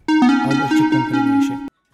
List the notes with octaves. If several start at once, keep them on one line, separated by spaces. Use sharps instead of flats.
D#4
B3
C#4
C#4
D#4
D#4
C#4